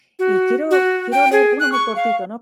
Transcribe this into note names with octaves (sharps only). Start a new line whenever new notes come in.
F#4
F#4
G5
G#4
F#6
C#6
F5